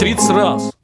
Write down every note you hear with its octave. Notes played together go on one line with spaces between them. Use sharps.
A2 G#3 C4 G#5 C6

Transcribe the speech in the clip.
30 раз.